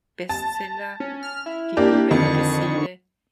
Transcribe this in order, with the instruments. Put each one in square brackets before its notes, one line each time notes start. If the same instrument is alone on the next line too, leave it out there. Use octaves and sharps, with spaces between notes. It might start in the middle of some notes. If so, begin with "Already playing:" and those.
[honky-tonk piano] A5
[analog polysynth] C#4
F6
E4
[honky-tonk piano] A#3 D4 G4
[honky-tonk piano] F2 [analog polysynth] D3 D#3 C#6